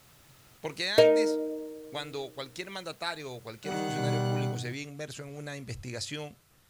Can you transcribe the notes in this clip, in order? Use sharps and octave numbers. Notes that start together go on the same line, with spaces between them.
D#4 A#4
D#3 G3 F#5 F#6
B2 G3